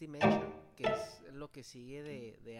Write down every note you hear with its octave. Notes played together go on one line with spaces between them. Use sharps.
D#2 A#3 D5 G5 A5
A4 E5